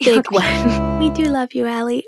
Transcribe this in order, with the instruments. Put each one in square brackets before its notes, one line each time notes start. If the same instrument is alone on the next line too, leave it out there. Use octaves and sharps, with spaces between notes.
[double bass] C#2 E4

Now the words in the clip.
Big one. we do love you, Allie.